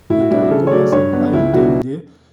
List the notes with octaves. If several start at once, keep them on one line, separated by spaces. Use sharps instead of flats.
A2 E4
F#4
G3 D4 E4
F#4
C#3 A4
C#5
F#3 A3 D5
G2 C#5
F#3 B3 D4
C#2 E4
B2 F#3 B3 D4 F#4